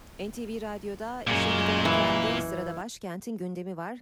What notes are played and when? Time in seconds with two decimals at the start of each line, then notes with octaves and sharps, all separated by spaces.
1.27 F#2 A#2 C#3 G#3
1.85 E3